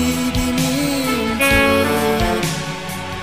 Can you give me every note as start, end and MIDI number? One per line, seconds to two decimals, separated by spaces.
1.06 1.32 69
1.40 1.82 61
1.83 2.17 50
2.19 2.48 53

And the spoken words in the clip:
的名字，